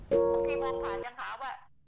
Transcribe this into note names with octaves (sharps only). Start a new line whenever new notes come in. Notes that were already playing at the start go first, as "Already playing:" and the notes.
F4 A#4 C#5